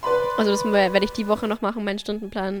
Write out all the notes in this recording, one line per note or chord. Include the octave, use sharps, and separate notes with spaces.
B4 D5 B5 C6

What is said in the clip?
Also das werde ich die Woche noch machen, meinen Stundenplan.